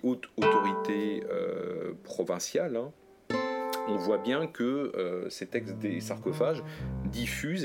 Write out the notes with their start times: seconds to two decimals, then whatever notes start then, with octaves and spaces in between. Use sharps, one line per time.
0.42 G3 A3 B4 E5
3.30 C4 A4
5.52 A2
6.24 D#3
6.76 C2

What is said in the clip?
hautes autorités provinciales. Hein. on voit bien que ces textes des sarcophages diffusent